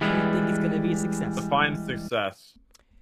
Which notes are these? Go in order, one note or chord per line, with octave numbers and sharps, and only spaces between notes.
E3 G3 G#3 B4